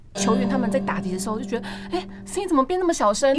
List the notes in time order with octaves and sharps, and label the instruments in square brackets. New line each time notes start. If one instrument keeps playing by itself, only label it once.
[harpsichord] A#1 D3 G3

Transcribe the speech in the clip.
球员他们在打击的时候就觉得，哎，声音怎么变那么小声？